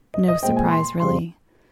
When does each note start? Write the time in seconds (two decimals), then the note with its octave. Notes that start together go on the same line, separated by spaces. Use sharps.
0.14 D#5
0.28 D#5
0.42 A#2 G#3 C4 G5
0.57 G#5
0.71 C6
1.00 C#3 G3 C4 C6